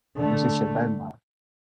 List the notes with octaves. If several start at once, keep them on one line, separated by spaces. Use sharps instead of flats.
D3 A3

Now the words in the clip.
也是写代码。